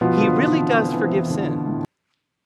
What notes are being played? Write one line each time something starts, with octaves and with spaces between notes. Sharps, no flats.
B2 F3 B3 F4
D3
E3
C4
C4
E3
E3
D3
A2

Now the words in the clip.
He really does forgive sin.